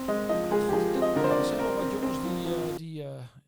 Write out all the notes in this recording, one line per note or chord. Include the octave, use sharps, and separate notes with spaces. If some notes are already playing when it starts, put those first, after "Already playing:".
Already playing: C4
G#3 D#5
F3 D#5
G#3 G#4
G4
F3 G#4
C4
D#5
D3 A#4
C5
D5
C4
C4 A#4
C4
C4
F3
F3